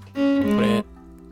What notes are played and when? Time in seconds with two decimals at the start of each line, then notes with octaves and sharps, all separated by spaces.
0.16 C#4
0.45 G#3